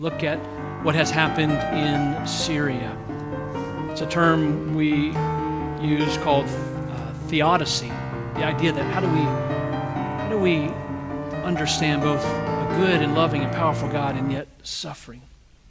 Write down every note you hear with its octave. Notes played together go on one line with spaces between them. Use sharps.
D5
G1 D#5
D3
G1
F#2
A2 F#5
A#1 G5
A#1 D#5
G5
A2 F#5
G5
A2 F#5
A1 F#5
A1 C5
A2
G1
D3
G1 C5
F#2 A#4
D#3 A#4
D#5
D#2 C5
C5
D#2 G4
D#3
D#3
D#2
D#2 A4
D#3
D2
D#3
A#4
D2 C5
C3 A#4
D#3 C5
D#2
D#2
D#3
A#2 A#4
C2
C2
A#2
C2 A4
D#3
C2 G4
G4
C3 A4
A4
G1 D5
D3 D#5
G1 G5
G2 F#5
F#1 D#5
D5
D3 D#5
F#1
F#2
D3 D5
D#2 D#5
D#2 F#5
G5
D3 F#5
D#5
A2 D5
A1 A#4
A1 A4
A2 G4
A#2 F#4
A#1
A#1
A#2
A2
A1